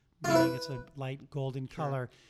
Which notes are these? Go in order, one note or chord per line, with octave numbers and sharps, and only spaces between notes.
F4
E4
B4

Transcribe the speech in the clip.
meaning it's a light golden color.